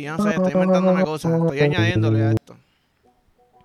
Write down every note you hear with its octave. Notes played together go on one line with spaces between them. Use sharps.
G#3
F#3
F#3
E3
D3
A2
A2